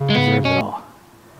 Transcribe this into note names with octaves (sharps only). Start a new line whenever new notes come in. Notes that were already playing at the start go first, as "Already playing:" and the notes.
Already playing: C#3
G#3
B3
B2 C#4